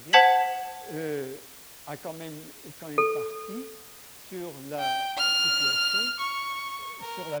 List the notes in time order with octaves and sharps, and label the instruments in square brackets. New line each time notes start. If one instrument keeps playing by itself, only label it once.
[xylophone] C5 F#5 A5 G#6 B6 F#7
[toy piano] A4
[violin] G5
F6
C#6
A#4